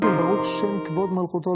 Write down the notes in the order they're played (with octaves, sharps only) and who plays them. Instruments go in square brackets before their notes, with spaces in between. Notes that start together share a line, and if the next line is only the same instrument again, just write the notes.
[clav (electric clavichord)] C3 F3 [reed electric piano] D#4 C6 [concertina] A#4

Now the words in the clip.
כן ברוך שם כבוד מלכותו